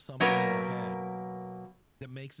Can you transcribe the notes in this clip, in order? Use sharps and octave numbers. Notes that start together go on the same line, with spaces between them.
B2 F#3 A#3 A#4 B4